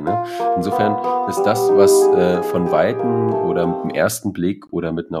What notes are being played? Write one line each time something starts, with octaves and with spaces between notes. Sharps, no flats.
F4
A#3
B3
B3
G3
D#4
G#4
G#4
G4
A#3
A3
C4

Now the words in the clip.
Ne? Insofern ist das, was äh, von Weitem oder mit dem ersten Blick oder mit einer